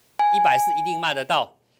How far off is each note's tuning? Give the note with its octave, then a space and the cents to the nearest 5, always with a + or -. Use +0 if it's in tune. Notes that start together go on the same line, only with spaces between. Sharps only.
G#5 -5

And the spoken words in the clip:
一百四一定卖得到，